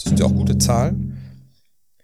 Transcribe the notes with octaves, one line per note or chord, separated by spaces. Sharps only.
F1 G3